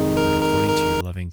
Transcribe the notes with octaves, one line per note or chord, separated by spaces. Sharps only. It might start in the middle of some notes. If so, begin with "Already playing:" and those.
Already playing: F2 D#3 G#3 D#4
A#4
A#4
A#4